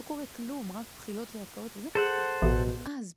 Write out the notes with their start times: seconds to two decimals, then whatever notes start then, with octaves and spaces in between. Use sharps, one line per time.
1.95 G#4 A4 C5 F#5
2.42 A1 B2